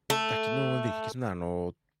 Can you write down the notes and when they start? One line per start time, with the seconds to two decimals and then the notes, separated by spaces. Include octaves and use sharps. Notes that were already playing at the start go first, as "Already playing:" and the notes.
0.10 A3